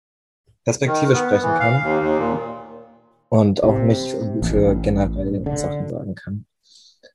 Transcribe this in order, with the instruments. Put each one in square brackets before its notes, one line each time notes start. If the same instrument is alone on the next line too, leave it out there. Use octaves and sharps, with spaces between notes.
[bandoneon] D#3
B3
E3
F5
D#2
D#2
A#2
[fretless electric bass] C3
A1
D3